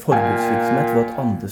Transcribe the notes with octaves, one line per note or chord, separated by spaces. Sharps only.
A#2 F5 G5 G#5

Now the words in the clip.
forbudsvirksomhet hvor at andre